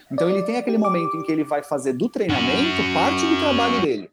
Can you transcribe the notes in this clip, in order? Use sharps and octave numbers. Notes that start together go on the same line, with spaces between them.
D5
G4
D6
C#4 F#4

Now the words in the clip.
Então ele tem aquele momento em que ele vai fazer do treinamento parte do trabalho dele.